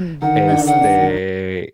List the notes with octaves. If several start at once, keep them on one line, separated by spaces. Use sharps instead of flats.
D#3 F#5
D4
F#5
D4